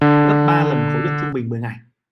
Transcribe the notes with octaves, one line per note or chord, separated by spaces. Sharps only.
D3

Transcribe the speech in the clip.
gấp 3 lần khối lượng trung bình 10 ngày.